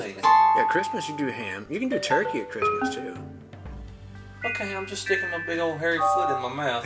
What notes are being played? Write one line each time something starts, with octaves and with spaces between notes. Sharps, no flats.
G#4 A5 C6 C#6
D5
A5
B4
G#4
C4
F#6 B6 C7 D#7 F7
G6 A6 B6 D7 E7
D5 G5 C#6 D#6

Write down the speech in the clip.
ain't it? Yeah, Christmas you do ham. You can do turkey at Christmas too. Okay, I'm just sticking my big old hairy foot in my mouth.